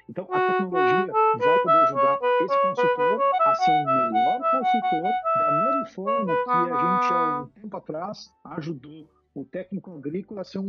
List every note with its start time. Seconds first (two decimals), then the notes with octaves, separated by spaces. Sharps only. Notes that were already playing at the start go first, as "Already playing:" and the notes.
0.31 F#4
0.72 F#4
1.13 A4
1.41 B4
1.67 E5
1.94 C#5
2.22 B4
2.50 C#5
2.78 B4
2.98 B4
3.19 C#5
3.33 F#5
3.39 E5
3.60 F#5
3.87 E5
4.14 F#5
4.42 E5
4.63 F#5
4.83 F#5
5.03 F#5
5.24 E5
6.06 C#5
6.27 B4
6.48 B3
6.68 B3